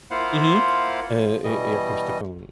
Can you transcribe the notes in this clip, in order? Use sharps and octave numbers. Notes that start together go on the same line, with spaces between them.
A#3 E4 F4 C5 F5 F#5
F3
B2 E3 G3 D#5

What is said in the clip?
Mhm. e, e, jakąś taką